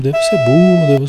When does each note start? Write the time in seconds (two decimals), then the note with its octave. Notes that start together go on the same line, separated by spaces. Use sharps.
0.13 E5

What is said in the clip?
devo ser burro, devo